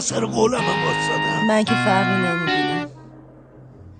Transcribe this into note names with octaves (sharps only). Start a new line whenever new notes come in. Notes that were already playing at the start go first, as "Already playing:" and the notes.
C2
D#3 G#4 A#5
B2 F4 F#4
D4 F#4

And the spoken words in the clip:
سر قولم هم واسادم من که فرقی نمی‌بینم.